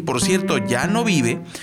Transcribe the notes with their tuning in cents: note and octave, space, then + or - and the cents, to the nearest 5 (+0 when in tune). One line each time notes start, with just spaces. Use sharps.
G3 -5
F3 -15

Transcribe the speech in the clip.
por cierto ya no vive,